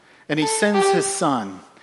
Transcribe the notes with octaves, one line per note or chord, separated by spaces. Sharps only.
A4
G4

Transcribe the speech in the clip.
And he sends his son.